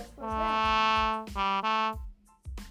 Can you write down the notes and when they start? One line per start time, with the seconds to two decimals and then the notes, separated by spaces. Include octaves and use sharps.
0.23 A3
1.36 G3
1.63 A3